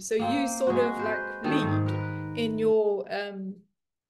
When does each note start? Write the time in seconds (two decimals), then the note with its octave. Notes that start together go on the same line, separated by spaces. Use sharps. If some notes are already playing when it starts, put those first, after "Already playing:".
0.19 A#3 C4
0.67 G#3 F#4
0.97 B4 C5
1.44 D#3 G3 A3
1.62 G#2
1.86 A#4 B4